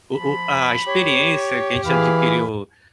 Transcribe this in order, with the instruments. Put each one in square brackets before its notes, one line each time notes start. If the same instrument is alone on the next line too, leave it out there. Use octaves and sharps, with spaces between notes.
[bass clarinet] F3 [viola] B5
[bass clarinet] G4 [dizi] C#5
[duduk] E3 [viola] G#4 F5 [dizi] B5